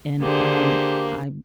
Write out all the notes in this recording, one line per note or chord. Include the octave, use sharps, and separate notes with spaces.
D3 A#3 G4 G#4 C5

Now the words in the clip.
And um, i